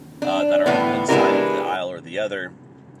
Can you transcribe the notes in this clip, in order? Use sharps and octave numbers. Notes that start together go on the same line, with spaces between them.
D4
A2 E3 B3
G#3 B3 D4 E4 G4 A#4